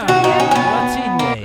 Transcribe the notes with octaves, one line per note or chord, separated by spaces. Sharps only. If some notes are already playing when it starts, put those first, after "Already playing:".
F#4
D#4
C#4
C#4
B3
A#3